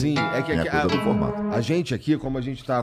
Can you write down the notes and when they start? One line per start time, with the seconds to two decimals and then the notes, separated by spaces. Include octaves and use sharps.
0.16 E3 F5
0.89 G#3 A3 E4